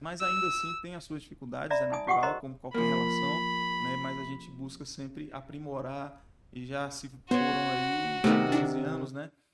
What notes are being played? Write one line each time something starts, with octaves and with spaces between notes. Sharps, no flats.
E6
D5 E5 A#5 B5
D#4 G#5 D#6
F4 G4 F#5 G5 C#6 D#6
A#4 C5 D#5 A#5 C6
F3 A#3 B5
B3 F#4 C5 C#5
C3 D#3 A3 B3
D4